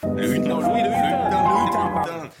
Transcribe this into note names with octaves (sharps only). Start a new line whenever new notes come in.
G2 D3 G#3 B3 D#5
F5
G5
G#5
C6
B5
G#5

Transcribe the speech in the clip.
Le Hutin. Louis le Hutin. Le Hutin, pardon.